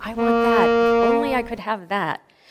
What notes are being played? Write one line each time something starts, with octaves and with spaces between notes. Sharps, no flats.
A#3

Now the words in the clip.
I want that. If only I could have that.